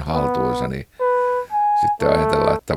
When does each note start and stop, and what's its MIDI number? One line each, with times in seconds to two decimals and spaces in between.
0.14 0.66 59
1.01 1.41 71
1.52 1.92 80
2.01 2.56 57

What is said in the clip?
haltuunsa, niin sitten ajatellaan, että